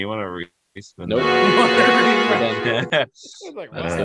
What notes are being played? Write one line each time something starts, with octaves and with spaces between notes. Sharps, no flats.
A#3 F4 F#4 G#4 B4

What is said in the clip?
You want to re- respin? Nope. that? All you right. want to refresh? done. it? I was like, That's what?